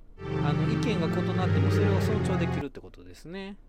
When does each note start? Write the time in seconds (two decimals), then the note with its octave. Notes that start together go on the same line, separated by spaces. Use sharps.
0.15 F2 C3 D#3 F#3 G4 A4
0.73 A2 F3
1.31 G2 D#3 F#3 G#4 A#4
1.60 G4 A4
1.89 F2 C3 F3 F#4 G#4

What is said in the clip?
あの、意見が異なってもそれを尊重できるってことですね。